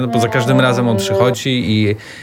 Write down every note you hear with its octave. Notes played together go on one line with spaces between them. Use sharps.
A#3
A3
G3
G3
G3
G3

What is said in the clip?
No bo za każdym razem on przychodzi i,